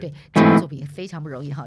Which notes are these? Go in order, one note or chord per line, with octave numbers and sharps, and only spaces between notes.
G#2 E3 A3 C4